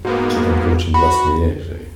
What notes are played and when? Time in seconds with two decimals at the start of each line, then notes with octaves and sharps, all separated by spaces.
0.05 G#2 A#3 B3 F#4
0.94 F#4 B5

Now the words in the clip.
čo ten coaching vlastne je, že